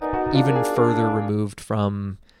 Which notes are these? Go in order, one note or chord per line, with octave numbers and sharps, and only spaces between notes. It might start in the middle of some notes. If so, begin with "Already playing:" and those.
Already playing: D#4 A#4 B4 D5 F#5 G#5
F#4
D4 F4
A#4
G#4
D4 A#4